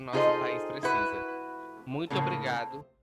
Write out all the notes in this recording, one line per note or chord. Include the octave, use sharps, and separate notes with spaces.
D#4 F4 G#4 A4 C5 D#5
E4 F#4 B4
A2 C#3 A#3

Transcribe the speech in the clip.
nosso país precisa. Muito obrigado